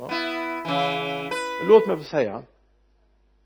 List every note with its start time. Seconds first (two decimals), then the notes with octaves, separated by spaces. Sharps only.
0.09 B3 E4
0.65 C#3 E3
1.31 B4